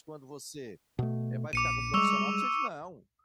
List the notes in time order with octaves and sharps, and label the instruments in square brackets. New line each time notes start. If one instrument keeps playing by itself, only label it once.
[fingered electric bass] B2 A3
[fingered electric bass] A#1 [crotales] D6 C#7 D#7
[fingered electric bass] G3 G#3 [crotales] C#6 E6 F7